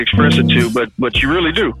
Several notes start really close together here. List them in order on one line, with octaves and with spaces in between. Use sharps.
G2 A#3 E3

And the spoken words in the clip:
express it to, but but you really do.